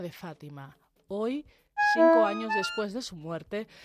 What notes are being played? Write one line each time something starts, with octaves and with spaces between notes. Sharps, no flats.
G#5
E4
D#6
A5
F6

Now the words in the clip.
de Fátima. Hoy cinco años después de su muerte,